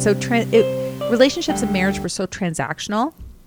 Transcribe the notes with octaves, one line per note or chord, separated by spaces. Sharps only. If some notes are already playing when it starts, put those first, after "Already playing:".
Already playing: C3 G3 D4 C5
C5
D5
D2 D3 G3 G5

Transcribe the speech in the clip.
So tra- it, relationships and marriage were so transactional